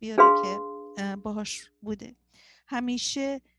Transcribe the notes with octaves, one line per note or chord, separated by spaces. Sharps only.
D4 G#4 B4 F5 C6